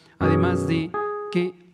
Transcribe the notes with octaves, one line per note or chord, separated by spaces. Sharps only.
F#2 B2 G#4
G#4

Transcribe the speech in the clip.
además de que